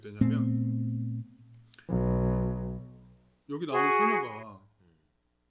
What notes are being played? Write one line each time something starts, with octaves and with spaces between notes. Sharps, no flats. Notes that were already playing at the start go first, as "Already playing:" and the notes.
A#2 A3 B3 C4
B1
F#4 G#4